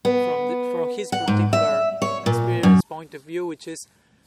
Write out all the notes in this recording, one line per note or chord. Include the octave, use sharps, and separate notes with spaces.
B3
F#5
G#2
E5
C#5
A#2
F#2